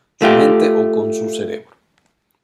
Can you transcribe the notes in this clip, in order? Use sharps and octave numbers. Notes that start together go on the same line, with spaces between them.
A3 F4 G4